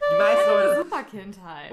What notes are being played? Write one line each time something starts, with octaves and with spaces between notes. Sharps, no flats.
D5